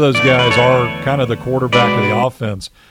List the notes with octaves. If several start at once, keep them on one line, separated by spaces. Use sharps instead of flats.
E2 D3 A3 D5
C#5
B4
A4 C#5
B2 G#3 D4 B4 D5